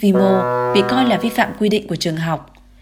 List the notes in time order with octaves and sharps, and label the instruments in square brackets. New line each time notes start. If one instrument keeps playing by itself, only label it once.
[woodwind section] B2